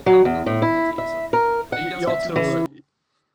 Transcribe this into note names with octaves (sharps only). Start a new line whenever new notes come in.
F#3
E2
A2
E4
E5
A#4
F#5
E5
E3